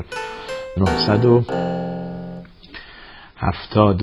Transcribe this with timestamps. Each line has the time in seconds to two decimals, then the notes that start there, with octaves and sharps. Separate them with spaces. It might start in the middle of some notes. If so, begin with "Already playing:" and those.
0.12 A4 B4
0.49 C5
0.86 A1 E3 A3 B3 F#4 A#4
1.49 C2 F2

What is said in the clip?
و هفتاد